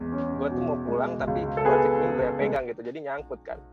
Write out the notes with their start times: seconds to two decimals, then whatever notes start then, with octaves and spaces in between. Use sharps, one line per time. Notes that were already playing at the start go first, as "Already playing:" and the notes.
Already playing: E2 G#3
0.12 C#4
0.51 B2
0.88 G#3
1.27 C#2
1.57 A4
1.65 B3 G#4 B4
2.03 C#3
2.41 G#3 A4